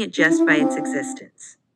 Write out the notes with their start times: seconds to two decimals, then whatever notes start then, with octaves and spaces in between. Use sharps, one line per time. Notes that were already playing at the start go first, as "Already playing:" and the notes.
0.17 D4
0.28 E4
0.38 E4
0.48 D4
0.59 C4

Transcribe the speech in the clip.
it just by its existence.